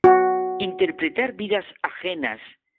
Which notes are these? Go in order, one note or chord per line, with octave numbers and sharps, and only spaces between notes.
F#4